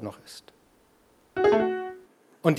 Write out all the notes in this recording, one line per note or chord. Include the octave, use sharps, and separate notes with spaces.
F#4
G#4
A3
F#4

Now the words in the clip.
noch ist. Und